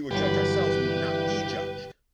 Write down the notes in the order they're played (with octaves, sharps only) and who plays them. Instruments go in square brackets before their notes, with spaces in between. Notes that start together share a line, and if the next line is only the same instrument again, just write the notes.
[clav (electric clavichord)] G1 F#3 [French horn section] G2 E3 [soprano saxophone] G4 [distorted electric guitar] B4